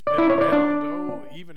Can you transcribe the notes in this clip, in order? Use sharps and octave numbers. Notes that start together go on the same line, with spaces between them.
D5
E4
C#5
D5
D4